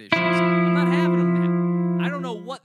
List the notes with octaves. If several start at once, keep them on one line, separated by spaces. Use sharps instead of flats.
F3 E4